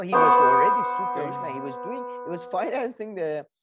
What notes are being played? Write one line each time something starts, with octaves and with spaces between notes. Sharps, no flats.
B3 C5 C#6 D6